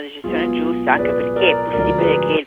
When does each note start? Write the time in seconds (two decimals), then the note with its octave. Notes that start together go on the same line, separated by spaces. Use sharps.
0.24 B1 B2 G#3 B3 F4 G#4
0.93 D5
0.99 G#4 B4
1.36 A#4 D5
1.73 D2 D3 F3 G#3 A#4 D5
1.98 G#4 B4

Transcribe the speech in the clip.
decisione giusta, anche perché è possibile che il